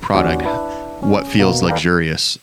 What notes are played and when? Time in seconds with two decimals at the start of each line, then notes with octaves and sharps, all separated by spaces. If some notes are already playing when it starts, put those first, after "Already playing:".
0.15 D#2 C#4 F#4 D5
0.45 D4 E4 B4
1.03 C#4
1.39 B2 A#3
1.69 A4 B4 D5 F5 G5 A#5